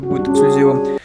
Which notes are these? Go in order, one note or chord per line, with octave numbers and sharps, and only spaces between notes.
F#4
G3
D4
C#4
G#4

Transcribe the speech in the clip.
будет эксклюзивом.